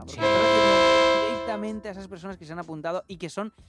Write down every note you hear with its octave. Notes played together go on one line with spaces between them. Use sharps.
E4 C5